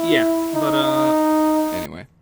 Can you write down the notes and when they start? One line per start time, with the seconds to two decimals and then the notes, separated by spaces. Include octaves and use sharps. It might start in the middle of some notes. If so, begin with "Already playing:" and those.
Already playing: E4
0.53 D#4
0.83 D#4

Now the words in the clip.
yeah, but uh, Anyway,